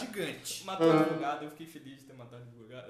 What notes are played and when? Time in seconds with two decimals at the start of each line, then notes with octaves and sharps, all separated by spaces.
0.80 E3
0.90 D#3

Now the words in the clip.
gigante. Matou o advogado, eu fiquei feliz de ter matado o advogado.